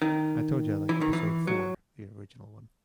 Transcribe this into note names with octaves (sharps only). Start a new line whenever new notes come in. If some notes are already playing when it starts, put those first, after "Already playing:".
D#3
E3
D#3
E3
F#3